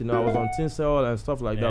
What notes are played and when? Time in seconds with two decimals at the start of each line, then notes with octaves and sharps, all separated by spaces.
0.12 F#4
0.20 A#4
0.27 F5
0.34 F#5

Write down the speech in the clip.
You know, I was on Tinsel and stuff like Yeah.